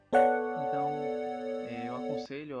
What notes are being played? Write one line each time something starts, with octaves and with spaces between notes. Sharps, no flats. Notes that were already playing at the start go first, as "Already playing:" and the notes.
B3 A4 C#5 D5 F#5